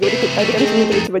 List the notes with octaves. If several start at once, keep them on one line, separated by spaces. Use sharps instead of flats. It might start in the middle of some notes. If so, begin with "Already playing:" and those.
C3 A3 B4
E3 G3 A3
A3 C4 G#4 D#5
F2 D#4 A4